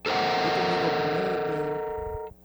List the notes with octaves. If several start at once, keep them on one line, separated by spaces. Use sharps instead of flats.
A4 A#4 C5 D#5 F#5